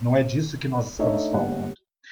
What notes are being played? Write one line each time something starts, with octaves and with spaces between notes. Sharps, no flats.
A3 D4 D#4 C#5 D#5 E5
G1 G#2 A#3 G4 F#5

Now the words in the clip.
Não é disso que nós estamos falando.